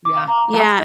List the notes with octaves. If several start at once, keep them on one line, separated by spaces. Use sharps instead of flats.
D6
F5
A#5